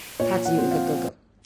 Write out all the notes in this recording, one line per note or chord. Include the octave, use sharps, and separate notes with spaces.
A#2 C#5
F#5
F3 C4
F5